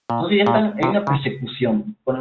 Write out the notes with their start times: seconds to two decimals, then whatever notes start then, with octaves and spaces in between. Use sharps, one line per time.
0.10 A#2
0.46 A#2
0.83 C3
1.07 C#3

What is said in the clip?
Entonces ya están en una persecución.